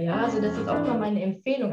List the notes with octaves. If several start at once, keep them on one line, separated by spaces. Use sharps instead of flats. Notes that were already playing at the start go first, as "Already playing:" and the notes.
C3 C#4
F2
F3
G#2
E3 D4
B3